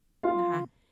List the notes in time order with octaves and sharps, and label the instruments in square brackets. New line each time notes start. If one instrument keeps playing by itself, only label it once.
[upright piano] F4 F5